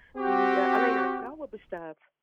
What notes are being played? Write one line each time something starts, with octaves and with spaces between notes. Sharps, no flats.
C4 F#4 G4